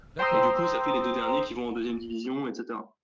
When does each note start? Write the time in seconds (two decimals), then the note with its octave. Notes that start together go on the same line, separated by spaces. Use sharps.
0.19 C5 G5 A#5 C6 D#6 E6